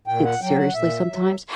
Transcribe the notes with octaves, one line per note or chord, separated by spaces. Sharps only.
A#2 G5
F#5
F#3 G5
F#5
A#2 E5
F#3